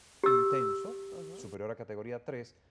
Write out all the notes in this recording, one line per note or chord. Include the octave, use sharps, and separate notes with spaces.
G4 E6